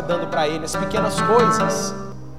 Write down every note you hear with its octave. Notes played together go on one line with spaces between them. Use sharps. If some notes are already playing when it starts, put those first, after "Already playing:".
Already playing: B3
G3
B3
G3
G3
A3
A3
G3